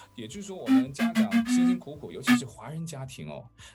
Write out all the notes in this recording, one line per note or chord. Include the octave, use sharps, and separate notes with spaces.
C4
A#3
A3
A#3
B3
B3